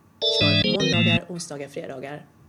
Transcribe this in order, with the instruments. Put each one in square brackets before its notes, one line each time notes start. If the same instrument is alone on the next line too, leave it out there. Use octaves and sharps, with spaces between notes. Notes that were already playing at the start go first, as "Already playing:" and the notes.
[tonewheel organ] A4 A#4 D5 E5 A5
G#2 E3 G#3 D4 D5 E5
G3 A#3 G#4 C5
D#3 C4 A#4 B4
A2 E3 F3 A3 A#3